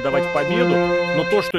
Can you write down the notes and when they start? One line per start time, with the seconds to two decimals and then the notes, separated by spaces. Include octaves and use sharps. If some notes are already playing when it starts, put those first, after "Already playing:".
Already playing: C5
0.11 F3
0.48 F3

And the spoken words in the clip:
давать победу, но то, что